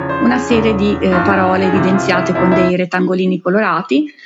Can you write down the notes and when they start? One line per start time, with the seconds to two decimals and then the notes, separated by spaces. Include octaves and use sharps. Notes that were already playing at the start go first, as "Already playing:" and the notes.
Already playing: E2 C#3 F3 C#5
0.09 C5
0.29 G#4
0.50 E1 E2 C#3
1.12 G#1 G2 E3 F4
1.63 G#4
1.73 C#2 C3 E3 G4
1.94 F4
2.14 E4
2.35 E2 C3 F3 E4
2.52 E4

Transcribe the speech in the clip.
una serie di eh, parole evidenziate con dei rettangolini colorati.